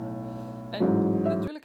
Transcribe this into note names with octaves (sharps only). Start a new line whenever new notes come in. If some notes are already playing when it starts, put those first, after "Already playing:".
Already playing: B1 A2
A1 G#2 F#3
E5